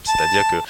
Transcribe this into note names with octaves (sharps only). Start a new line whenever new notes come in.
A5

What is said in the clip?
C'est-à-dire que